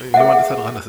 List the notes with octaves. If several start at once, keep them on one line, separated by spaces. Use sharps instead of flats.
G#4 E5 F#5